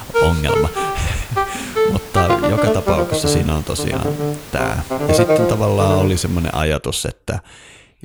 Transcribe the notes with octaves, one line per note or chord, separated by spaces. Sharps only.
A#4
A#4
A4
G4
G4
A4
G4
F4
D4
D4
A3
G3
F3
D#3
D3
D3
C3
D3
D3
C3
C3
D3
D#3
F3
D#3
F3
D3
D3
D3